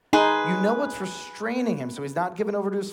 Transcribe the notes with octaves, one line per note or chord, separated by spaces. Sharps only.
D#4 G#4 B4 C6